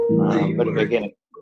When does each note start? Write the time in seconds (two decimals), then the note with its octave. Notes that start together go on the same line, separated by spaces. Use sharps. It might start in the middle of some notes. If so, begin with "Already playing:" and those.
Already playing: A#4
0.09 A2 E3 G3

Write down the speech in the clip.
Um, but were, again, it